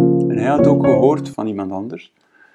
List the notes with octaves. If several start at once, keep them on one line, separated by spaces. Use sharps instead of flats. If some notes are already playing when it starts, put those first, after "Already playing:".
Already playing: C#3 F3 A#3
C#3 F3 A#3 C#5
C#5
C5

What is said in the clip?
En hij had ook gehoord van iemand anders.